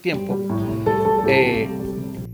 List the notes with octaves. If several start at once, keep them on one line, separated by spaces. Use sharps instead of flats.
G3
G3
A2
A2
G3 A4
G3 A4
A4
A2 G4
C3
G3
G3
C3